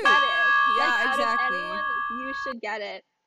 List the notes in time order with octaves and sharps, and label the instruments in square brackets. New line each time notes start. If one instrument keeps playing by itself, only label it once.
[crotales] C#6 D6 G#6 G7